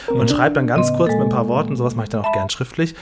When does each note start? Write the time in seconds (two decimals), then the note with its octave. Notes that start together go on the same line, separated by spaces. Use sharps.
0.08 C4 A#4
0.30 D4
0.76 A2 C#3 B3 D#5 C6
1.07 A#2 G#3 A#3 A4
2.24 E5 A5 B5